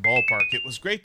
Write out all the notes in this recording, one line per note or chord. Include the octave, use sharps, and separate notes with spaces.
C7
E7
C#7
D#7
F7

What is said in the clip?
Ballpark. It was great